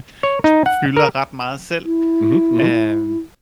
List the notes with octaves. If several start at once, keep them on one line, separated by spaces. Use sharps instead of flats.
C#5
D#4
F#5
A#4
E4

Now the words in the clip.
fylder ret meget selv. Mm-hmm, mm-hmm. Øh,